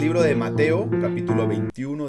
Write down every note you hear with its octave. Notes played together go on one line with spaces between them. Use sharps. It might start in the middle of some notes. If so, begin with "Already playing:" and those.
Already playing: A#2
F3 A#3
A2
F3
A2